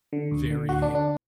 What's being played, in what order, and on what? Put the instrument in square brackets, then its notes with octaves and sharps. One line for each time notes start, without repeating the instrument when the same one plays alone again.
[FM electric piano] D3
D2
D3
D2 F#4
D4
D3
D4